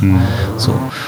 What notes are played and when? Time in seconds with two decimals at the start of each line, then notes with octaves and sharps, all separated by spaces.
0.10 A#2
0.28 F2
0.39 G2
0.51 A2
0.63 C3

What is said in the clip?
Mhm. So.